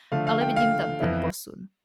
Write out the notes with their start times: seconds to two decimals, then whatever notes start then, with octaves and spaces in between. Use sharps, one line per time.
0.12 D3 F3 A3 F5
0.27 F5
0.41 G5
0.56 F5
1.00 F2 E3 B3 E4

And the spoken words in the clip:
ale vidím tam ten posun.